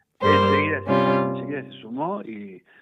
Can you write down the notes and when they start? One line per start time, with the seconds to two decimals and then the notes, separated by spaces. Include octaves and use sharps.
0.21 G2 G3 A#3 C5
0.86 C3 G3 C#4 F4